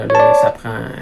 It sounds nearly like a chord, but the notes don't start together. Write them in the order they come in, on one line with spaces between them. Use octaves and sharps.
C#5 A5 D5